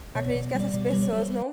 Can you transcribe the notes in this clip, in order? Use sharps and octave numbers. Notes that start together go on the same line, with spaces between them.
B2 C#5
D5
B2
G3
D5
B2 D5
C#5
G3
C#5
G3
C5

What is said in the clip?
Acredito que essas pessoas não